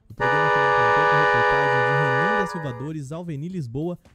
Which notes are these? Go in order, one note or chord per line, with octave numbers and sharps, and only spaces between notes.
G#4 B4 D5 A#5